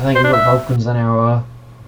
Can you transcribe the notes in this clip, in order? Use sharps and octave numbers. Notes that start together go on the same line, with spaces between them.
C5
D4
E5